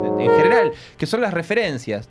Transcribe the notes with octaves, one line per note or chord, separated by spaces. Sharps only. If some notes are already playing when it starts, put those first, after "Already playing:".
Already playing: G#2 F#3
A#4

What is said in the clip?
en general, que son las referencias.